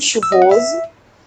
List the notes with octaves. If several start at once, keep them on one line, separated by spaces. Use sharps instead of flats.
E6
D#5
F#5
E5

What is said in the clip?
chuvoso.